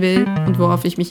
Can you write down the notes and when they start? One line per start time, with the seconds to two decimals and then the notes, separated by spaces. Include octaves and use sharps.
0.16 B3
0.26 G3
0.36 D#3
0.46 B2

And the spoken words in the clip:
will und worauf ich mich